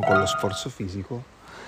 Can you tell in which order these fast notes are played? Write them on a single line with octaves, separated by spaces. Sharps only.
E5 F#5 F6 D#6